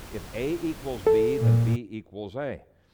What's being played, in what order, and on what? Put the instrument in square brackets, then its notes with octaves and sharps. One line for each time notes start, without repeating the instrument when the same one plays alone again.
[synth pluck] A4
[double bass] A#2